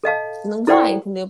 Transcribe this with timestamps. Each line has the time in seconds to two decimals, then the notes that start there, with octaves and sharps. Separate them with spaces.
0.04 A4 D#5 F5 A5
0.67 E4 A4 C5 D5 F#5 G5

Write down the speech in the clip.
não vai, entendeu?